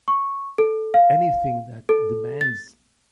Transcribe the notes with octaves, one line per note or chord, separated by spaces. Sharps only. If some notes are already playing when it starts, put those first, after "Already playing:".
C#6
A4
F5
A4
A6